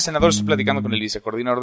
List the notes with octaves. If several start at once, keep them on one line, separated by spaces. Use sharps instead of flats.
G#2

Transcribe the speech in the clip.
senador, estoy platicando con el vicecoordinador